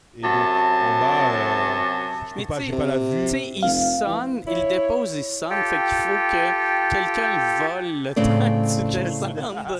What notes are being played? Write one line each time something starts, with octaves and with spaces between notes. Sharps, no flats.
F#2 C3 F#4 A5
C3
F1 F5
E3
E4 C#5
F4 G4 A4 G5
A2 C#3 C4 D5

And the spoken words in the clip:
Et donc en bas, euh, je peux pas, j'ai pas la vue. Tu sais, il sonne, il dépose, il sonne. Fait qu'il faut que quelqu'un le vole le temps que tu descendes.